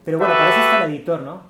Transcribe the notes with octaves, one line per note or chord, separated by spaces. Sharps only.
F#4 G4 A4 B4 E5